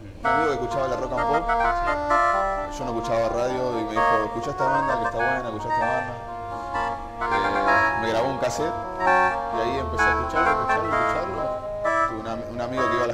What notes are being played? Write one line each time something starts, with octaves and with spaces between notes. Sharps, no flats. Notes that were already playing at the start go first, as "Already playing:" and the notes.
A#3 E5 F#5
A#3
F4
D4
A#3 D#5 F5
D#5 F5
A#3
E5 F#5
G5
F4 E5 F#5
D4 D#5 F5
F4 D5 E5
G3
D4
A#3
F4
G3
D4
A#3
A#3 C#5 D#5
A#3
F#4
A#4
D#4 B4
C5
C#5
A#3 C5 D5
C5 D5
A#3
F#5 G#5
F#4
D#4
A#5
A#3 G5 A5
A#3
F4
C#4
A#3 A5 B5
A#3
F4 E5 F#5
F5 G5
C#4 F5 G5
F5 G5
E4 G#5 A#5
F#3
C#4
A#3
E4
F#3
A#5
C#4 G5 A5
A#3
A3
A3
E4 F#5 G#5
C4
F#5
A3 F5 G5
A3 G5 A5
E5
E4 D#5 F5
C4
G#3
G#3
E4 D5 E5
C4
G#3
G#3
E4 C#5 D#5